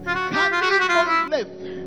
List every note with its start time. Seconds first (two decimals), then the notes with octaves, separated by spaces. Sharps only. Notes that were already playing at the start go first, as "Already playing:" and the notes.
0.07 F4
0.15 F#4
0.33 G4
0.52 F4
0.62 F#4
0.71 G4
0.80 F#4
0.89 F4
1.07 E4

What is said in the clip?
Can these bones live?